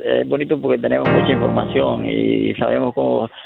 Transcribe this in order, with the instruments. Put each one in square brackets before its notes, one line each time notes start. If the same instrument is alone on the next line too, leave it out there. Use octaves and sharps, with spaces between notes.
[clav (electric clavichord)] A#1 D#2 A#2 D#3 G3 A#3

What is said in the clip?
es bonito porque tenemos mucha información y sabemos cómo,